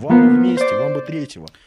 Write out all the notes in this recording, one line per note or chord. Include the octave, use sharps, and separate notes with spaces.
F3 A#3 B3 F4
C5 D5